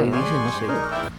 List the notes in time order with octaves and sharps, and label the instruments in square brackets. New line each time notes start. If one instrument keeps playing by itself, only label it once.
[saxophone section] G#3 G4 D5 [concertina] G#5 C6 C#6
[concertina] D#4 A#4
[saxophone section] E2 D4 E4 [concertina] G5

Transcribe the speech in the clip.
Dicen, no sé.